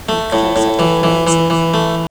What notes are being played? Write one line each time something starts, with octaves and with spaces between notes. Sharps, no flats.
A3
A2
A2
E3
E3
E3
E3
A3